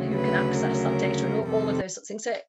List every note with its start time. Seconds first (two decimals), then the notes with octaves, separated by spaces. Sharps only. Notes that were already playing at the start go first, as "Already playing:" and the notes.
Already playing: D2 C#3 F#3
0.15 B4
0.59 A#4
1.48 F2 C3 D#3 G3 C4 A4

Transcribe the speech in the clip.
who can access that data and all, all of those sorts of things so it